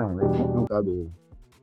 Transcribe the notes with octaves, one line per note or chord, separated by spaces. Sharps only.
E2 B2 G3 D4 G4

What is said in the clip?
né? Tem jogado